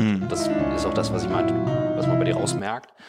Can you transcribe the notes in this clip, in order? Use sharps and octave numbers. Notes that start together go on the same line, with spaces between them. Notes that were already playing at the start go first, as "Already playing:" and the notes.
F#2 D#3 G#3 F4
E4
D#4
D4
C#2 C#3 E3 C#4
G#3
A2 F#3 A3 C4
F#4
F4
A#2 F#3 B3 D4 E4
C3 D#3 F#3 A#3 D#4
D2 C3 F3 E4
E3 G#3 C4 F4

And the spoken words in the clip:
Mhm. Das ist auch das, was ich meinte, du, was man bei dir rausmerkt.